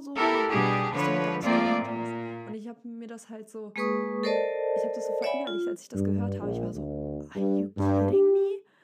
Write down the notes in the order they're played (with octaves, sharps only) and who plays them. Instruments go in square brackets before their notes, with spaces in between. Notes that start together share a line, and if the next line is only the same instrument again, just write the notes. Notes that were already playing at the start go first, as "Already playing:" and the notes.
[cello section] E4 G4 A4 A#4
B2 G3 D4 G4 G#4
D3 F3 B4 C#5
F3 A3 A#3 C4 F4 D5
A#2
[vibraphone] G#3 A#3 G#4 B4 C#6 D#6
A4 A#4 C5 D5 D#5 A5
C#5 D5 E5 F#5 G#5 B5
F4
[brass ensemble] G2
A#1
D2
G2
G2
G4